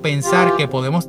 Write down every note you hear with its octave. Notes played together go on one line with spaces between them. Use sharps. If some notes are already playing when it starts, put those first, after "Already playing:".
E3 F4 G4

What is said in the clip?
pensar que podemos